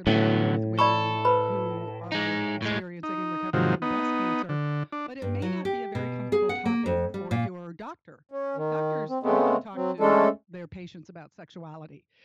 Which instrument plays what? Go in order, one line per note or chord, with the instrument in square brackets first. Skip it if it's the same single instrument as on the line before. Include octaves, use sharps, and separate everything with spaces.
[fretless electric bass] A2 [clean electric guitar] D3 F#3 B3 [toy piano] C#4
[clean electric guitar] A4 [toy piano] D5 B5 C#6
[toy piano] B4 C5 B5
[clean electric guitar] G#3 D#4
A2 G#3
[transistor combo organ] D#4
G#2 C3 D#3 F3 F#3
B3 D#4
D3
D4
[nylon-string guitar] G2
F#3
G4
B2
G#4
F#5
A#3
F2
G3
A#2
[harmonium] C#4
D#3
C4
C#3 G#3 A3 B3 C4
F#3 C4
G#3 A3 C#4 D4 A4